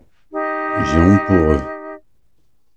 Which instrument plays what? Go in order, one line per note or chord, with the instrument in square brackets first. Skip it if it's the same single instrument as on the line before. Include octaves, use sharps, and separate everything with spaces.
[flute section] D#4 G4 D#5